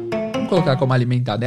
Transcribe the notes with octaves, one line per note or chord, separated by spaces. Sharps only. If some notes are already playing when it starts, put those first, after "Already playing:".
Already playing: A#2
A3
C4
F#3